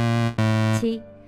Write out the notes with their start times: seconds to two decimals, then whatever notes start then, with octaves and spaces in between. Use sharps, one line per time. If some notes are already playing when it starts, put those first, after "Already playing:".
Already playing: A#2
0.38 A2